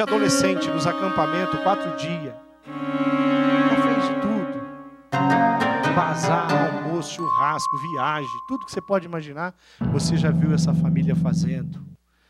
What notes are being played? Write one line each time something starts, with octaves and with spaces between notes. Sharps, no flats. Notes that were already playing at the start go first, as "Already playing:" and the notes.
C4 C#4
C#4 D#4
D3 C4 C#4
C#3 F#3 C5 A#5
A#3 D#4
C4 A#4 D5
E3 D#4 B4 D#5
G3 G#4 F#5
D3 G#3 D4 A5
C6 C#6
F#1 F2 E3 A3